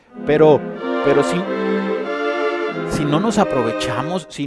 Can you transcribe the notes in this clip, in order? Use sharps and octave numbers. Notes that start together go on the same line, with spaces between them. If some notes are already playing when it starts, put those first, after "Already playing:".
F3 G#3 B3
C4 F4 A#4 D5
G3 C4 E4 A4 C5
D4 F4 A4 D5 F5
E3 G#3 C4 F4
D#4 G4 C5 D#5